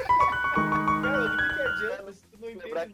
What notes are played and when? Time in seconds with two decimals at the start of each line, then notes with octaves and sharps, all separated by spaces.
0.09 B5
0.20 C#6
0.32 F#6
0.44 C#6
0.55 D#3 G#3 D#4 C#6
0.72 C#6
0.88 C#6
1.03 F6
1.14 F#6
1.26 F#6
1.39 G#6
1.50 F#6
1.66 F6